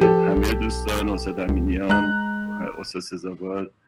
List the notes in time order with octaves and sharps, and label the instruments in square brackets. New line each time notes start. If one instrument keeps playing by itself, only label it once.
[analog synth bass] F3 [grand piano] G4 A4
[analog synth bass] B1
C#2
[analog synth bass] G#3 [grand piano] A#5 F#6